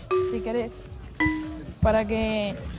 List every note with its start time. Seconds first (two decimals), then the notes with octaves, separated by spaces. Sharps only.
0.11 F#4
1.20 D#4